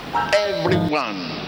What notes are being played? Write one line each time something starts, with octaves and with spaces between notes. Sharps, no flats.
G#5 A#5 E6 G6
D5
G#1 G#2 F3